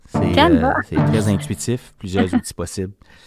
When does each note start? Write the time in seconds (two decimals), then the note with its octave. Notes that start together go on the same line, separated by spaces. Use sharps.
0.14 G2 D3 A3
0.97 G2 D3 A3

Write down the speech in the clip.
euh, c'est très intuitif, plusieurs outils possibles